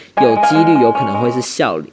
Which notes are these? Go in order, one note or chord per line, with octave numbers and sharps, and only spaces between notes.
G#3 G#5
G#3
F5 G#5
G#3
G#3
C#4
G#3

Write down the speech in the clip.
有几率有可能会是笑林。